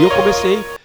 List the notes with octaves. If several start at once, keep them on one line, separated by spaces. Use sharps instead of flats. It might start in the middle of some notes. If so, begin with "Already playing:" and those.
Already playing: F4 A#4 D#5
C#5